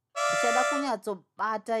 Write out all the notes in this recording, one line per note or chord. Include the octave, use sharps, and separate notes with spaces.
D5 E5 F5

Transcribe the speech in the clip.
Ndichada kunyatsobata